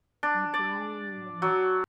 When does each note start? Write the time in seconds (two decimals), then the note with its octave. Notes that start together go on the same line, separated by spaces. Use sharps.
0.23 D4
0.54 D5
1.42 F#3